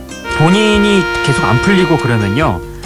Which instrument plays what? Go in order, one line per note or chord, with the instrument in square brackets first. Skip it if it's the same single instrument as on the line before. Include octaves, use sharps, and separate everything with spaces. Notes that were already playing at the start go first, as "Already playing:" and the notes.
[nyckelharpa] F4 A#4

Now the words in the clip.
본인이 계속 안 풀리고 그러면요.